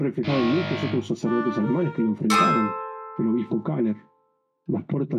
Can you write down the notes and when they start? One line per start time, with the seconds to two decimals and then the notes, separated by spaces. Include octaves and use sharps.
0.24 G#2 D#3
1.24 D4
1.63 A#4
2.30 A4 C5 G#5 D#6